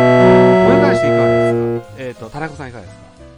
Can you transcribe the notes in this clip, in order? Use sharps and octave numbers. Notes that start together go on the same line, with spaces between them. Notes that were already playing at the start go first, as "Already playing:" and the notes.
Already playing: B2 E5
F#3
A#2
A#2